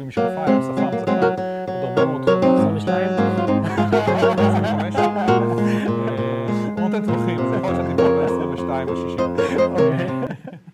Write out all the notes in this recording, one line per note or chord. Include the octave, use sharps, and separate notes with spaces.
F#3 A#3
C3 G#3 C4
F#3 G#3 C4
A#3
F#3 G#3 C4
F#4 A#4
F#3
F#3
C3 A#4 C#5
F#3 A#4 C#5
C4 D#4
G#2
F#3
G#2 A#3 C#4
F4
G#2 C4 D#4
F#4
G#2 F4 G#4
F#4 A#4
F#3 G#4 C5
A#4 C#5
G#2 A#4 C#5
G#2
G#3 F4 G#4
A#2 F#4 A#4
G#3
A#2
A#2
G#3
G#3
A#2
C3
F2
F2 A#4 C#5
F2
F2
F2
F2 C5 D#5
A#4 C#5
F2
C5 D#5
C3 A#4 C#5
C3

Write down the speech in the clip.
עם משקפיים, שפם, זקן, עוד הרבה מאוד תכונות. על האנשים. 22? 25. אה, הוא נותן טווחים, אז יכול להיות שתיפול בין 22 ל-60. אוקיי.